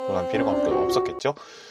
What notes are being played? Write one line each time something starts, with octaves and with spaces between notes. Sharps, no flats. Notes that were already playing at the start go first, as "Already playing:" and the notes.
Already playing: C4
C#4
D4
G4
F#4
F#4